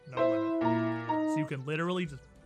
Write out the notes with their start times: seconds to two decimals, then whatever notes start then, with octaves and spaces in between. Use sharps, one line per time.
0.17 E4 C5 E5
0.61 A#2 A#5
1.09 D#4 A#5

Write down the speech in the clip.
No limit. So you can literally just